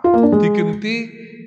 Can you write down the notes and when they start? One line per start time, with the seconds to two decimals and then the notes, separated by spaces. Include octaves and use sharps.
0.04 F4
0.14 A#3
0.23 D4
0.32 G#3